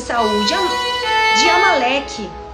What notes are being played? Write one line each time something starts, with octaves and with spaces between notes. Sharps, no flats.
B4
A4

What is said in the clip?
Saul: De, Am de Amaleque